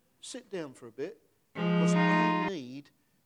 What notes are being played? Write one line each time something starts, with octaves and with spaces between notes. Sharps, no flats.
F3 G#3
D#4 F4